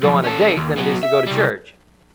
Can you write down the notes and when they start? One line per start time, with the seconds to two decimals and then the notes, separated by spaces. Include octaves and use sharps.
0.03 B1 F2
0.24 C#4 A4
0.57 D#2
0.78 F#3 B3
1.03 E5
1.27 C3 G3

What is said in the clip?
go on a date than it is to go to church.